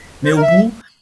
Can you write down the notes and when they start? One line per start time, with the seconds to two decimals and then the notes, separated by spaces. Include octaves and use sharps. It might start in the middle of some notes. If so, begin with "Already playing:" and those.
0.25 C5
0.31 C#5
0.36 A#4
0.42 E5